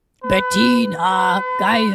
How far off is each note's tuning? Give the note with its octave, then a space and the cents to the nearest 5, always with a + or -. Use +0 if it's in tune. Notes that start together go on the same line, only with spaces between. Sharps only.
B4 +25
B4 +40